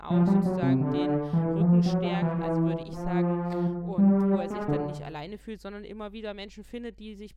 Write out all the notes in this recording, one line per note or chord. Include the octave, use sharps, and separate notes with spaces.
F3
G3
F#3
C3
D3
E3
F3
F#3
F3
E3
E3
F3
G3
G#3
D3